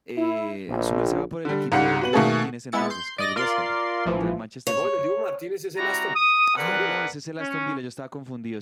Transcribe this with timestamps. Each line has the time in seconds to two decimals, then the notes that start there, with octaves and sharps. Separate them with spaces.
0.17 E4
0.68 A#1
1.45 D3 G3
1.72 C#2 G#2 G3 F#5 C#7
2.01 F#4 B4 F#7
2.13 B2 D#3 A3 A#3 G#4 A4
2.72 G#3 B3 E4 A6 C#7
2.90 C6 G6
3.18 D5 D#5 A#6
3.36 F4 A#4 D5 C6
4.05 A#1 E3 F3
4.67 C#5
5.78 G3 C4 E4 F#4 A#5
6.14 D#6
6.57 C4 G#4 A#4 B4 D5 F#5
7.39 C#4